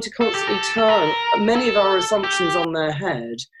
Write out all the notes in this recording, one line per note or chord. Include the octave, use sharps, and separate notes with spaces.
A4
G4
A4
A4
A#4
A4
G4